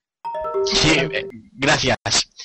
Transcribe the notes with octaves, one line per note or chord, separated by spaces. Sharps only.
A#5
D#5
A#4
G4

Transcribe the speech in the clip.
Sí, eh, gracias.